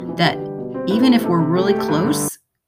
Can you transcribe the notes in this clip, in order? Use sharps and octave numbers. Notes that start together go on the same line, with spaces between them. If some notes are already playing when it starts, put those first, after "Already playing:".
Already playing: F2 B2
E3
D3 G4 B4
G3
B2
C4
A2 B4
A2 A4
G4
C3 A4
C3
A3 G4
G4
A3
A4
G2
D3